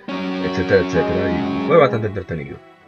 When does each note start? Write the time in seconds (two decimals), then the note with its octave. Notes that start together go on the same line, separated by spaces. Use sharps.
0.09 F#3 C#4
0.93 G#3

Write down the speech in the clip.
etcétera, etcétera, y, fue bastante entretenido.